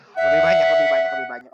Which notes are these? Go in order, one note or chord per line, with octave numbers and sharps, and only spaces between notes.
E5 F#5